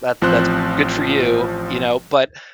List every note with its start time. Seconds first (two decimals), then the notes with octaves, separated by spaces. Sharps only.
0.22 A1 F3 C4 C5 F#6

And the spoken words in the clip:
That that's good for you, you know, but